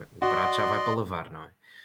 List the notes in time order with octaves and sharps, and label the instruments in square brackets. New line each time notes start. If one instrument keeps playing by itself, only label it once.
[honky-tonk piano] F#4 [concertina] D5 D#5 C6